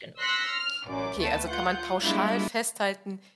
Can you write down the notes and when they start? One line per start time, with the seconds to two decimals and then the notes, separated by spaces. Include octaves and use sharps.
0.20 C6 E6 F#6 A#6 B6 C#7
0.52 F6
0.88 A1 F#2 D5 D6
1.19 D2 A3 B3 B4 A5
1.49 F4 F#5 G6
2.03 G3 G#3 A#3 D4 E4 F4